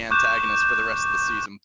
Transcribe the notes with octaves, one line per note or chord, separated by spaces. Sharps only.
C#6 D6 F#6 G6 E7